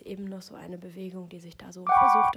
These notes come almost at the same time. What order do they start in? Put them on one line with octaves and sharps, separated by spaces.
D6 F#5 G5 C#6 B5